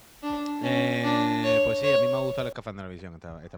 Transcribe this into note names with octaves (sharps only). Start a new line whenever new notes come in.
D4
C#4
D4
C#5
C#5